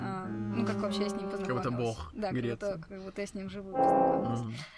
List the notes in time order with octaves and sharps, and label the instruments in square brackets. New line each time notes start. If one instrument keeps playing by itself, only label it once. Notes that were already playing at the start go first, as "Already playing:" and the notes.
[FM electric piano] A2 [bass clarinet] G#3
[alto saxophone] G3
[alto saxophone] G3 [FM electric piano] C#5
[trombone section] A1 F2 C#3 C4